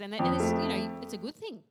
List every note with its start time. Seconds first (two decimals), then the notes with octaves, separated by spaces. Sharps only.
0.19 F2
0.40 A3